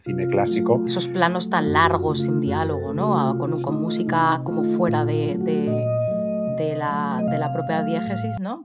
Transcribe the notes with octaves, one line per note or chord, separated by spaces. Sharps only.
C3 F4
F#3 A3
C3
F#3 A3
F4
F#2 F#4
F#4
F4
C#3 A3
F4
F#2 F#4
A#4
A4
C#3 A3
F#4
C3 F4
F4
D#3 A3 D#4
F4
C3 D#4
D#3 A3 F4
A#2 F4
F4
F#3 A3
F#4
A#2 D#5
F#3 A3
C3
F#3 A3
D#5
C3 F5
F#3 A3
A2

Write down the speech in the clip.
cine clásico. Esos planos tan largos sin diálogo, ¿no? Con, con música como fuera de, de, la, de la propia diégesis, ¿no?